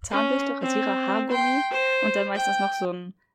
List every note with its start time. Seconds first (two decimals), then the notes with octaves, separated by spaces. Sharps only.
0.11 C#4
0.62 C4
1.30 G5 C6
1.71 C5
2.36 G5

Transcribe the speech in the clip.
Zahnbürste, Rasierer, Haargummi und dann meistens noch so ein